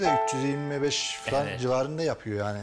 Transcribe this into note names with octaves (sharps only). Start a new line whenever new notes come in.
A4 E5 G5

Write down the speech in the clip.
de 325 falan evet. civarında yapıyor yani.